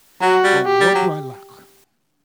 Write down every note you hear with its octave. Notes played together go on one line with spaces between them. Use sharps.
F#3 F#4
G3
G4
G3
F#3